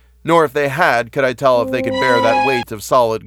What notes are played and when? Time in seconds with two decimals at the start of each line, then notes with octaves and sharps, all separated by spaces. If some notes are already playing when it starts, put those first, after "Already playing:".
1.55 C4
1.94 B5
2.28 G#5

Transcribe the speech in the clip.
nor if they had could I tell if they could bear that weight of solid